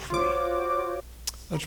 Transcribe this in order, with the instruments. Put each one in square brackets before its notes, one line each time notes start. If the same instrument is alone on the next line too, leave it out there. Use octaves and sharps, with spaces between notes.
[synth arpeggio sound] F4 D6 [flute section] F#4 C5 C#5